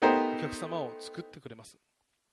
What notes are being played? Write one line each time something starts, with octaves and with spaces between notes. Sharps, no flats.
A3 B3 D#4 G4 A#4 C5